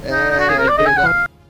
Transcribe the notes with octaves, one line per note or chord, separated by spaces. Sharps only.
D#4
D#4
F#4
G#4
A#4
D5
D#5
G#5
F#5
F5